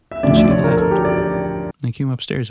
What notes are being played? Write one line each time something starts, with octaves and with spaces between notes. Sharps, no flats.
E5
D2 D3 F3 D5
D5
C#5
A#4
A4
G4
D5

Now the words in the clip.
and she had left. I came upstairs.